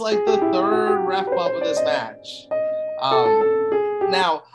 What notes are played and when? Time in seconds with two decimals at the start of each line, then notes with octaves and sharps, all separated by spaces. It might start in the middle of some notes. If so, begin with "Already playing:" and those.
0.12 G#4
0.27 G4
0.42 E4
0.72 F#4
0.87 G4
1.27 B4
1.32 C5
1.46 C5
1.61 D5
1.77 D#5
2.51 D#5
3.11 A4
3.26 A4
3.41 A4
3.72 G#4
4.01 G4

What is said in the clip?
like the third ref bump of this match. Um, now,